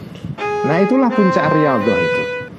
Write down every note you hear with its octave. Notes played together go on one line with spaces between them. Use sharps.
G#4
C4
B4